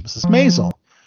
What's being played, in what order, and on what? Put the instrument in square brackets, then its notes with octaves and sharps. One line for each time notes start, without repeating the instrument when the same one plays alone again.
[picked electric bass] F3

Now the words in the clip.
Mrs. Maisel.